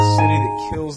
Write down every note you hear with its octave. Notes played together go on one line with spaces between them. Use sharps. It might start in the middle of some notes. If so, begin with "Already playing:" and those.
Already playing: G#2 A#5
G#5